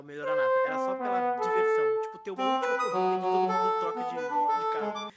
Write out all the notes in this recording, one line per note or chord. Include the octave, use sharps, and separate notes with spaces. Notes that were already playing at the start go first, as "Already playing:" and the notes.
C5
C4
B3
A4
C4
B4
D#6
F#3
F#3
A4
B3
B4
D4
A4
G#3
D6